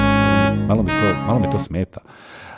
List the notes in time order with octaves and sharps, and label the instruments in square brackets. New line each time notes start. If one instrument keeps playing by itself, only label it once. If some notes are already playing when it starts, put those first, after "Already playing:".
Already playing: [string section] G#1 G#2 D#3 [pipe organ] C#4
[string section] C#2 C#3 F#3 C#4 [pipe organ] D#4